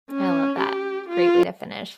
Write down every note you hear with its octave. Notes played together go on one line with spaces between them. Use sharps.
C#4
G4
F4